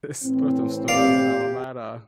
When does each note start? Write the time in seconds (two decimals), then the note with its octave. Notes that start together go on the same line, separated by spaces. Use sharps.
0.24 A2 E3 C4
0.88 G4 D5 F5